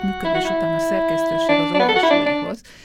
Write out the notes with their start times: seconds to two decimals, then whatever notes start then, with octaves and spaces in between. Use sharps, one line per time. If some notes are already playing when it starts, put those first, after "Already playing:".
Already playing: F#4
0.25 E4
0.35 F#4
0.45 E4
1.49 D4
1.75 D4
1.79 B3
1.88 A4
1.95 F#4
2.03 E4
2.11 D4
2.26 D4